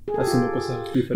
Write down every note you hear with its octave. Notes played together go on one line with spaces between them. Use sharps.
G#4
A4
G4
F4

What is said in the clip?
haciendo cosas diferentes.